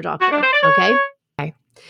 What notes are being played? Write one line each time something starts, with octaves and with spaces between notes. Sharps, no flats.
F#4
D4
C5
D5
C#5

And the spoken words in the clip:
doctor. Okay. Okay.